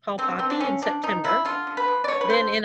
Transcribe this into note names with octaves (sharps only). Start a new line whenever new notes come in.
D3 C4
D3 C4
D4
D3 C#4
F3 D4
F3 D#4
F3 E4
D3 F4
D3
B4
F3
D5
D3 C#5
B4
D3 C5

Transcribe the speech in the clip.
Paul Pape in September. Then in